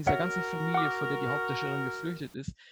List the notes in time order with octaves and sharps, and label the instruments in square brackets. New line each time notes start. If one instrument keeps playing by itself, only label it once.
[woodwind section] F#4 A#4 [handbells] C#5 E5 F#5
[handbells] F#5 D6